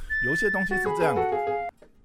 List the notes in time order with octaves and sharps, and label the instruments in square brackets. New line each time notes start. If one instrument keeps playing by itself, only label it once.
[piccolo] A6
[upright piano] F#4 [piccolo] A6
[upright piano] G#4 [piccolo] B5
[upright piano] G#4 B4 [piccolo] A5
[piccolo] F5
[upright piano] F#4 A4 [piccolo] F#5
[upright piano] G#4 [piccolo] F5
[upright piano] G#4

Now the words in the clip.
有一些东西是这样。